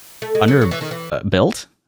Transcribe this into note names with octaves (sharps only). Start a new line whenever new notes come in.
A3
G#3
F#3
F#3
E3
D#3
E3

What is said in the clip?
under uh, built?